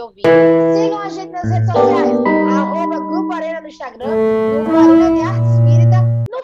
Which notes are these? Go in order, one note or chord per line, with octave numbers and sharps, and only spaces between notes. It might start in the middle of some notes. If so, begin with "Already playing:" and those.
E3
A2
A#3 B3 D4 G4
G3 D#4 B5
A3
E4
A#2